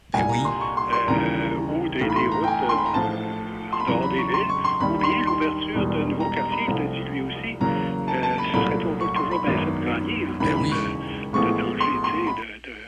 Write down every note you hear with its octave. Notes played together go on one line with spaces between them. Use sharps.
C2 A#2 G3 G#5
A#5
C6
C#6
C6
C6
D#2 C#3 E3 G3 A#5
B1 A2 E3
B5
C6
A#5
G5
G#5
C6
B5
A#5
A1 A2 F3 A5
C6
B5
E2 C#3 F#3 A#5
B5
C#6
C6
C#6
C6
D#2 D#3 G3 B5
B5
C6
C6
E1 E2 B2 G3
A#5
A#5
B5
C2 C3 F3 A3
E2 C#3 F#3 A#3 A#5
A5
A5
B5
C2 A#2 F#3 A3 B5
C#6
C6
B5
G#1 F#2 D#3 F#3 B3
E1 D#2 C#3 E3 G#3 B5
B5
C#6
A1 A2 F3 G#3 B3 C#6
C6
C6
B5